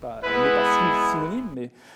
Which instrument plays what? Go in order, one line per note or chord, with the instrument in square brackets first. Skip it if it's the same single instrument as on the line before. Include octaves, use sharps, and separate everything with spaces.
[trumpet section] G#3 B3 E4 B4